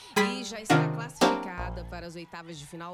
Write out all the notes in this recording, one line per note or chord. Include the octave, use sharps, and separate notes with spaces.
G3 G#4 B5 C6 A6 B6
C3 D#3 C#4 D4 F4 F#4
F#3 A#3 C4 D4 E4 G4
A#1